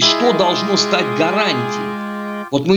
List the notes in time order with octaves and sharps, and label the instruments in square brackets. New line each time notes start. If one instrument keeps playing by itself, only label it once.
[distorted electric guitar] G#3 [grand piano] E4 [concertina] F4 G5 D6 [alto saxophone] G#4